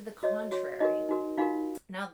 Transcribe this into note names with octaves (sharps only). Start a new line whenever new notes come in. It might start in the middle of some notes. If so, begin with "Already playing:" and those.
F#4 C#5 D#5
F#4 C#5
D#4 F#4 A#4 D#5
D#4 F#4 A#4
D#4 F4 F#4 A#4 F5